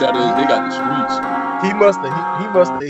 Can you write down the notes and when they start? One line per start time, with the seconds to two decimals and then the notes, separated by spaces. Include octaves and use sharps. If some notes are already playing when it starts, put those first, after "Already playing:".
Already playing: C3 F3 A#3 D#4 F4
0.14 C4
0.36 F3 C4
0.79 G#3 C4
1.23 F#3 A#3 C#4
1.67 F#3
2.10 F#3 G#4 C5
2.54 C3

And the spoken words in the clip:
that is, he- they got the streets. He must have. He, he must have.